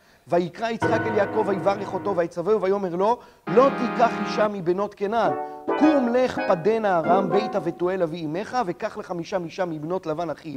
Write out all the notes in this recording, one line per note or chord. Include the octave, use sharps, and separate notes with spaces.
B1 G#2 E3 A#4 A#5 F#6
F3 G3 G#3 D#4
D4 F#4 A4
D4 E4 G4 A4 B4 D5
C#4 F#4 D#5 F#5 G#5
C4 D#4 F#5 G#5
G3 A3 B3 C4 E4 F5
F4 F#4 C5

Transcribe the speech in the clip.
ויקרא יצחק אל יעקב ויברך אותו ויצווהו ויאמר לו לא תיקח אישה מבנות כנען קום לך פדנה ארם ביתה ותואל אבי אמך וקח לך משם אישה מבנות לבן אחי